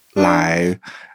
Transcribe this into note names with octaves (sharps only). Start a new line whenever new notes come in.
D4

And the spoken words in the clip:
来